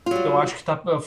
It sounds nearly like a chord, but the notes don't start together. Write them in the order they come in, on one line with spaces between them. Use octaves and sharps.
F4 F#3 G3